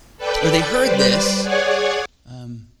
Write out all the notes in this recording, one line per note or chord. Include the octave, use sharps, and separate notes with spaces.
A4 B4 D5 G5
G3 B4 C5 D5
G#4 C#5 D5 F#5 G#5